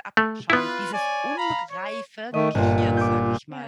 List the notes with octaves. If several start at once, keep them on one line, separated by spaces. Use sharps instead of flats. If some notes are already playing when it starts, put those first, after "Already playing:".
A3
B3 E4 F4 B4
C#5 D5 G#5
F5 A#5 B5
C#5
D#3 A3 D#5
G1 A#2
D6 G6